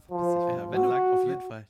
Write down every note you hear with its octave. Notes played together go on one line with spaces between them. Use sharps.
F3
F#4